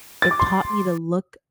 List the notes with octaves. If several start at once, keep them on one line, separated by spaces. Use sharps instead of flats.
A6
D6
C6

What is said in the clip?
It taught me to look